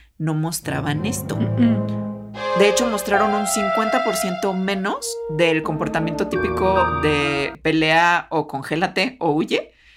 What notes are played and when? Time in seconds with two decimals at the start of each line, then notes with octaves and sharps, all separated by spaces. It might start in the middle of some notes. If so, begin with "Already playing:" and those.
0.62 A1 E2 A#2 C#3
0.92 D2 G2 F#3 C4
1.25 A2 E3 G3 C4
1.60 G#3
2.36 G#4 C5 D5
3.14 E5 F5 G5
5.02 A#4
5.64 A3 D#4
6.00 D4
6.33 E2 A#2 F#4 D6 G6
6.75 A#5 D#6 G6
7.21 E4 F5